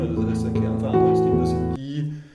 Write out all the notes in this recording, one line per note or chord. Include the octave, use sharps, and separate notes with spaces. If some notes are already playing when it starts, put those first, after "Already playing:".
Already playing: E2 E4
A2
A2
E3 F#4
E2